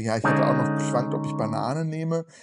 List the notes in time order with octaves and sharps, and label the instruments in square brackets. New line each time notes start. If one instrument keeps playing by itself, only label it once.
[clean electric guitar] D3 G#3 C#4 D#4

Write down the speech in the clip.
Ja, ich hatte auch noch geschwankt, ob ich Banane nehme,